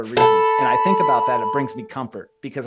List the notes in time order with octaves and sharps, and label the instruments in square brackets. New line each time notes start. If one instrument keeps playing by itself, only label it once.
[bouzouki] A4 [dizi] B5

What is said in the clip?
a reason. And I think about that, it brings me comfort because